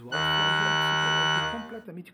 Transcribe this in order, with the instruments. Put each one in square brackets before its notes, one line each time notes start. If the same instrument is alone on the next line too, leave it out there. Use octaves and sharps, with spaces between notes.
[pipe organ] D#2 F#6